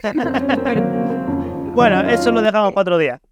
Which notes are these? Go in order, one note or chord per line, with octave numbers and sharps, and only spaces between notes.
F#2 C4
C#4
F#2
C4
F#3 A#3
A#3
C#3
C4
F2 C#4
F2
F#3 D#4
C#4
D#3 F4
D#4